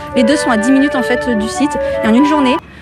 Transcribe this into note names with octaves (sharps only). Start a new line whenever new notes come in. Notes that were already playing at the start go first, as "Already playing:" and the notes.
Already playing: D4
B4 C#5
D4 D5
G4
D4
A4
D4
F#4
D4 F#5
A5
C#5
D5
D4 E5
G4 B5
D4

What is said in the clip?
Les deux sont à 10 minutes en fait du site et en une journée